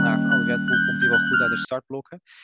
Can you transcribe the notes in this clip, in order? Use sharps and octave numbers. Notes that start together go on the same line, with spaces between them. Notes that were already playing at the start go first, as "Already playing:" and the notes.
Already playing: D#3 G3 A#3 C#4 F#6
F#6
F#6
G6
G6
F#6
F#6
F6